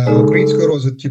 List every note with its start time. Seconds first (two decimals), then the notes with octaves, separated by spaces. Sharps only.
0.06 C#3 G#3 D#4 G#4 A4 C5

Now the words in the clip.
української української розвідки.